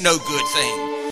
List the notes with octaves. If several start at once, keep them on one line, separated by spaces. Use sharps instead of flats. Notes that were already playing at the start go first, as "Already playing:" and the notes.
D4 A4 C6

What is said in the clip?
no good thing.